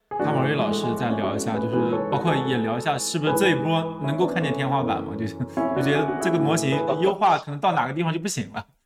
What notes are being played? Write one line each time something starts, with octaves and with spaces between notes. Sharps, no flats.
G#4
A2 E3 D4 F#4
A3
G#3
A3
G#3
A3
C#4 E4
D4 F#4
F#4 A4
G#4 B4
G#2 E3 G#4 B4
A4 C#5
F#4 A4
G#4
F#4 A4
G#2 E3 G#4 B4
C#4 E4
B3 D4
A3 C#4
F#2 E3
C#4 E4
D4 F#4
G#4
F#4
E4 G#4
A2 E3
G#4 B4